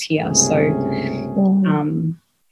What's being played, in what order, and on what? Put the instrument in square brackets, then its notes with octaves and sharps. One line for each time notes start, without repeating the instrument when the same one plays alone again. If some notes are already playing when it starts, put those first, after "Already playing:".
[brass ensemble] C#2 G2 C3 A3 C#4 G#4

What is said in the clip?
here. So, Mm. um,